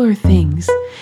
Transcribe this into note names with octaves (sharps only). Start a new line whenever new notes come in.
F2
B4